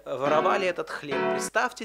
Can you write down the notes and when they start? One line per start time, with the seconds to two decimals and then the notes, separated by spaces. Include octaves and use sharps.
0.25 B2 A3 C#4 F#4 C#5
1.11 F#3 A3 C#4 F#4 B4